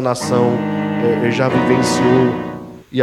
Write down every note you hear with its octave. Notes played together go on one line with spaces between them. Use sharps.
G#2 D#3 D4
F2 A#2 D3 F#3 B3 D#4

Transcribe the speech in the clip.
nação é, já vivenciou e